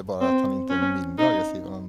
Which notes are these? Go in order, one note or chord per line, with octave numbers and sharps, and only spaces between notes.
C4
C#4
D#4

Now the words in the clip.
är bara att han inte är mindre aggressiv än,